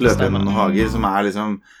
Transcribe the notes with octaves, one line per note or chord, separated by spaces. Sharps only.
G1
G3
B1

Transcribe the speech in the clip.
Løpe gjennom noen hager, som er liksom